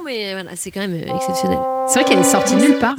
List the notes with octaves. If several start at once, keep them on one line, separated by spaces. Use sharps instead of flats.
C4
C#4 B4 D5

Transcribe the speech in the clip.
mais voilà, c'est quand même euh, exceptionnel. C'est vrai qu'elle est sortie Donc, nulle part.